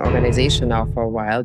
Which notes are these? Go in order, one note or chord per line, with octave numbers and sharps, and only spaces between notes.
D#1 G#1 C#2 D3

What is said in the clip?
organization now for a while